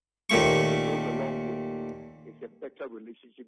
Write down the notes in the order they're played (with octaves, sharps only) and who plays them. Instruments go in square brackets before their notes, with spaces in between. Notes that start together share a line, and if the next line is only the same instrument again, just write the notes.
[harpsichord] D#2 A#2 A3 C#6